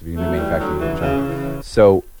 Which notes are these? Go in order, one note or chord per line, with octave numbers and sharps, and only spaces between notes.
F#3 A3
E3 G3
D3 F#3
C#3 E3
C#3
C#3 E3